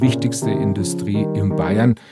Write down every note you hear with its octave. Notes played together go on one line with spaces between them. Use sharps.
C3
A#2 C#3
C3 D#3
C#3 F3
D#3 G3
D#3 G3
G3 A#3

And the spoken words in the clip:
wichtigste Industrie in Bayern.